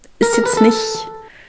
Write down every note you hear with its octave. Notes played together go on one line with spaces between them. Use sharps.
A#4
A#4
B4
A4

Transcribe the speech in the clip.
ist jetzt nicht,